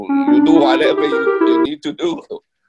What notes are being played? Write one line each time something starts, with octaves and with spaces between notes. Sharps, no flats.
C#4
D4
E4
G4
G4
A#4
G4
E4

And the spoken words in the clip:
，you do whatever you you need to do，